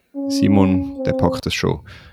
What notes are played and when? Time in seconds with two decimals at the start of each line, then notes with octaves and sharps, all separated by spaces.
0.15 C#4
0.97 C4